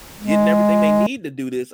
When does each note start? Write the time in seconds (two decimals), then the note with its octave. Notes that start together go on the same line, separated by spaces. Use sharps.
0.21 G#3